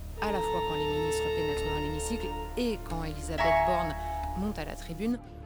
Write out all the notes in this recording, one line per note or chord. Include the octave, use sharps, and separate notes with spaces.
A4 A#5
E5 G#5 A#5 C#6